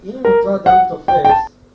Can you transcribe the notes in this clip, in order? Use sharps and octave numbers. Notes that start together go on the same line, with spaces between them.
A#4
F#5
G5
G5
A5